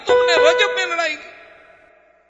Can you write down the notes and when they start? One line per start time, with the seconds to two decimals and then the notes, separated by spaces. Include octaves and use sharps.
0.09 B4
0.37 B4